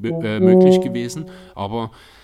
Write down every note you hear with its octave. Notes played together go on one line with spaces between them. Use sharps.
E3
F#3